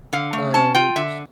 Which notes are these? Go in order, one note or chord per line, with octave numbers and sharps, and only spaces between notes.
D3 F5
A3
C#4 A5
F4 G5
D3 E5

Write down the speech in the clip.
嗯，